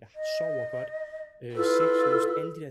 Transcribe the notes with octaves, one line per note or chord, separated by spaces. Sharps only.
D#5
E4 F4 A4 B4 E6